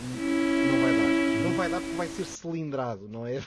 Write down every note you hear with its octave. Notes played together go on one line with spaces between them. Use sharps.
C#4 E4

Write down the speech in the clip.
Não vai dar. Uhum. Não vai dar porque vai ser cilindrado, não é?